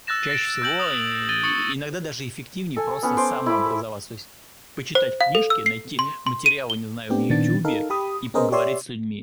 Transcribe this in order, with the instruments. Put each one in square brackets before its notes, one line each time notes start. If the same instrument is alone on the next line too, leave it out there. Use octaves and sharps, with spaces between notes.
[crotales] E6 F#6 A6 A#6 E7
A6 A#6 D7
E6 G6 F#7
D#6 F7
G#6 A6 D#7 G7
C#6 D#6 A6 C#7 F#7
[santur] A4 G#5
B3 C#4 F#5
C5 D6
E4 B5 D6
[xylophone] C5
F5
A4
E6
C7
C6
C6
D#7
G7
[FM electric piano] A3 B3 C4 D4 G4
A#2 D#3 B3 C4 D4 A6
D#4 A4 A#4 F5
G4 B5 D#6
B3 C#4 G#4 A#4 C5 D#5
G4 C#5 D5 E5 C6 E6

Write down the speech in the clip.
Чаще всего, э, иногда даже эффективнее просто самообразоваться. То есть почитать книжки, найти mm-hmm. материалы, не знаю, в Ютубе и поговорить с людьми.